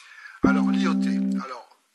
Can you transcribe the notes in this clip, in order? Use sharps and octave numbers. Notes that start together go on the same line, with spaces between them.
G3 C4